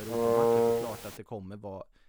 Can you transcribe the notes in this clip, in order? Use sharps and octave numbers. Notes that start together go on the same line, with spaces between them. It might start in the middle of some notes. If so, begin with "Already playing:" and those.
A#2